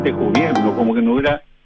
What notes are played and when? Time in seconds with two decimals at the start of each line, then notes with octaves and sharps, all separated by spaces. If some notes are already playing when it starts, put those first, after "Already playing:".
Already playing: G2 D3 F3
0.15 D3 F3
0.35 A2 F4
0.55 G3 C4 G4